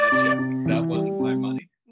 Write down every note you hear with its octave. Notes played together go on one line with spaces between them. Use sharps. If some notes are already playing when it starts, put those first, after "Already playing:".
Already playing: D5
C3
C3
E3
G3
C3